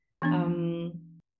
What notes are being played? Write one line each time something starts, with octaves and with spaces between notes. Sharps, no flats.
E3 B3 D4